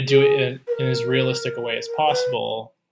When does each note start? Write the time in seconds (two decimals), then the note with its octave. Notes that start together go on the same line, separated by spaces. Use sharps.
0.08 G#4
0.67 B4
0.72 A#4
1.87 A#4
2.06 B4